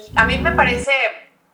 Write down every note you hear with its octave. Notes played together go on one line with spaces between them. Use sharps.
G#1 D2 C#3 F#3 B3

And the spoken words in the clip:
A mí me parece,